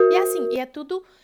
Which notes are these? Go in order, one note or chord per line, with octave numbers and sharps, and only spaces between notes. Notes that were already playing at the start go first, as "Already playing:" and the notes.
Already playing: F#4 A#4